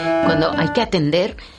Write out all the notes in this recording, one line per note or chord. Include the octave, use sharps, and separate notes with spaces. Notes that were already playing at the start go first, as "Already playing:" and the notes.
Already playing: E3
D4
D4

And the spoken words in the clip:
cuando hay que atender